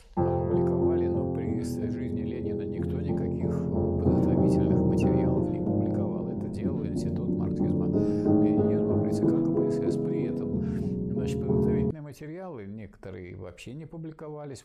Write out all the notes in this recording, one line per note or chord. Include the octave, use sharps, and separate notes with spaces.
F2 C3 F3
F2 C3 F3
F2 C3 F3
F2 C3 F3
E2 B2 G#3
E2 B2 G#3
E2 B2 G#3
E2 B2 G#3
F1 F2 C#3
F1 F2 C#3
F1 F2 C#3
F1 F2 C#3
E1 E2 C3 D#3 F#3
E1 E2 C3 D#3 F#3
E1 E2 C3 D#3 F#3
E1 E2 C3 D#3 F#3
G#1 G#2 F3
G#1 G#2 F3
G#1 G#2 F3
G#1 G#2 F3
F#1 F2 D3 F#3
F#1 F2 D3 F#3
F#1 F2 D3 F#3
F#1 F2 D3 F#3
A1 G#2 D#3 G#3
A1 G#2 D#3 G#3
A1 G#2 D#3 G#3
A1 G#2 D#3 G#3
C#3 E3 G#3 B3 E4
C#3 E3 G#3 B3 E4
C#3 E3 G#3 B3 E4
C#3 E3 G#3 B3 E4
E1 D2 C#3 F#3
E1 D2 C#3 F#3
E1 D2 C#3 F#3
E1 D2 C#3 F#3